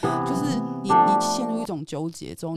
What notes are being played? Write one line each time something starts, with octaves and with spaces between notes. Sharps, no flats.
C3 E3 B3
F3 A3 D4 G4